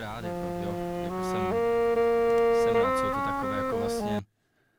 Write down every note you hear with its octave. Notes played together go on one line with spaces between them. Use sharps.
F3
F#3
A#3
A#3
A#3
C4
C#4
C4
A#3
G#3